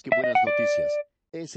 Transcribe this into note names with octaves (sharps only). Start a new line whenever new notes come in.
E5
D#5
F#5
D5